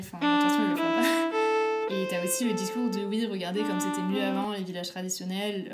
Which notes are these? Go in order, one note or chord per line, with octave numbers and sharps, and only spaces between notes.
D4
E4
A4
C5
A4
D4
C4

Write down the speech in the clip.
Enfin, de toute façon, il le fera pas. Et t'as aussi le discours de oui, regardez comme c'était mieux avant, les villages traditionnels,